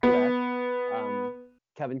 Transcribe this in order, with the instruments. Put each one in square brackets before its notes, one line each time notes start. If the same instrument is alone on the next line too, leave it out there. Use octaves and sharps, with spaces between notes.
[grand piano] B3